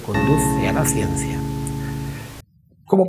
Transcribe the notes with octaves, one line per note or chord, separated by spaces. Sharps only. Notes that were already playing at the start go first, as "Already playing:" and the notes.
B1 A2 C#3 A5 A#6